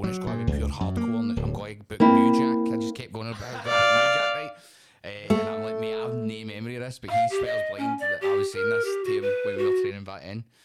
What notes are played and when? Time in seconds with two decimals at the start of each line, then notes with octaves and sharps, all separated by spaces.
0.04 F#3
0.27 A#2
0.47 C#2
0.81 F#2
0.97 A#3
1.37 D1
2.00 A#3 C4 E4
3.66 D5 F5
5.30 A3
7.10 F5
7.30 G4
7.45 D#5
7.78 C#4
8.00 D5
8.21 G4
8.54 A#4
8.85 G4
9.04 F#4
9.21 B4
9.58 F#4